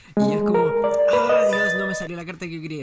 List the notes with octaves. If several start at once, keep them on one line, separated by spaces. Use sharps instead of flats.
G#3
A#4
D5
B4
D#5
A6